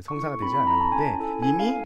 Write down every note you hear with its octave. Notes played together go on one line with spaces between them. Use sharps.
C#6
E4 A4
C4 B5
B5
E4 A4 A#5
A5
C#4 G#5
E4 A4
C#4 G#5
F5
A4